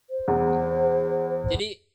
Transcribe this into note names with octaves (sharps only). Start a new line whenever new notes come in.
C5
E2